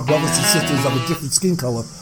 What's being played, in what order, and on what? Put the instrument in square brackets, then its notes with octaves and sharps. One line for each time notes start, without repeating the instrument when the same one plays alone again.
[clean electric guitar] C#3 [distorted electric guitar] E3
[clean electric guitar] E2
[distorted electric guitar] F#3
[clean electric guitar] G#3
[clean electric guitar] E2 [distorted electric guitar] F#3
[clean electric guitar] C#3
[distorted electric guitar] E3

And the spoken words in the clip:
brothers and sisters of a different skin color